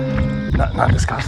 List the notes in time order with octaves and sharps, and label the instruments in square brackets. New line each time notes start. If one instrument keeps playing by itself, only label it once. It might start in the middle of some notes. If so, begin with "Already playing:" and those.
Already playing: [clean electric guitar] C#3 [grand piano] C4
[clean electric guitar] G#3